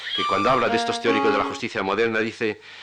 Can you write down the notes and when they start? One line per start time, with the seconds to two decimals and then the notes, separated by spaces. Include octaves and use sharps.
0.17 D6
0.68 A#3
1.05 C#4 G#4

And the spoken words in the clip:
que cuando habla de estos teóricos de la justicia moderna dice